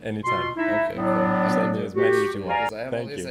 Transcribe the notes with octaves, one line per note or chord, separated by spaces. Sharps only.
B2 F4 C6
D#4 E4 E5
A2 F#3 B3 D4
F#4 G4
D5 F5 G#5 A#5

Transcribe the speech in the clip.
Anytime. Okay, cool. I'm Send gonna me do as many as you for want. because I have Thank all these you.